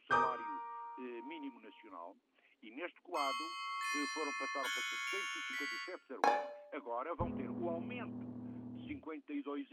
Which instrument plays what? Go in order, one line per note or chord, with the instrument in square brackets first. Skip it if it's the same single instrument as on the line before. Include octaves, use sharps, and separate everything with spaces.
[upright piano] A#4 D6 D#6 G6
[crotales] C#6 E6 C7 G7
A6 C7 D#7
F6 F#6 G#6 C#7 F#7 G7
D7 F7
B6
[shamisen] D5 G#5
[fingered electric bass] F2 A#2 G#3 B3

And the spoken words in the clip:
salário eh, mínimo nacional, e neste quadro foram passaram para 757,01. Agora vão ter o aumento de 52